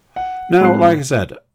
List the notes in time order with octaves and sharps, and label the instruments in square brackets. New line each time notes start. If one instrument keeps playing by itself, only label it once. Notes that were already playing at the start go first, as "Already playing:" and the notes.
[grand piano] F#5
[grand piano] A2 F#6 C7 [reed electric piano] G#3 C4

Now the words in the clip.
Now, like I said,